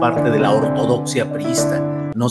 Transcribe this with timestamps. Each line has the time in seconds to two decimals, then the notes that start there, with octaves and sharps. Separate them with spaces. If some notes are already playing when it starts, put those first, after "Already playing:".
Already playing: E3 E4
0.16 D3 D4
0.39 C3 C4
0.62 D3 D4
1.31 D4
1.44 E4
1.58 D3 D4